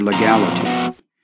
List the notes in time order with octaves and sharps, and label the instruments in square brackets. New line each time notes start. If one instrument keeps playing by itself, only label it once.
[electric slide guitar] F#2 A#2 F3 C4 F4 A#5
F2 B3 F#4